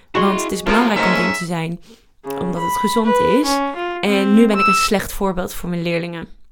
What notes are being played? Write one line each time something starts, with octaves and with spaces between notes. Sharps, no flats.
E4 F#4 G#4 D#5 C6
F#2 C3 F3 A3 A#3 F4 A#4 C5
G#2 C#4 D#4 C5 D#5 E5
C#3
B5
B4
C#4
F4
C4
E6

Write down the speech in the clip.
Want het is belangrijk om dun te zijn. Omdat het gezond is. En nu ben ik een slecht voorbeeld voor mijn leerlingen.